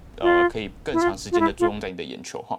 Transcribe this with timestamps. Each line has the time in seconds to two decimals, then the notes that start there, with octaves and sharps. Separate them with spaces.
0.23 F4
0.93 E4
1.01 F4
1.32 F4
1.40 E4
1.60 F4